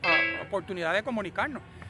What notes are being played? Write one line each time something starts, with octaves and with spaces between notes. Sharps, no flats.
E4 C5 C#5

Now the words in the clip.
oportunidad de comunicarnos.